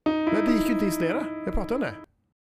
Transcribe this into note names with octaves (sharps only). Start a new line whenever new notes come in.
D#4
E4
D#4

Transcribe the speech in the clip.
Men det gick ju inte att installera. Jag pratade om det.